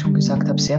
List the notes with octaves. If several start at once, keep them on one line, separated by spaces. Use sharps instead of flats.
G3
B3
A#3
D3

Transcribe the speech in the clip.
schon gesagt habe, sehr